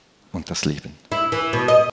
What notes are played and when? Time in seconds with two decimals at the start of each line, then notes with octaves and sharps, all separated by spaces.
1.12 E4
1.32 E3
1.53 B2
1.68 D#5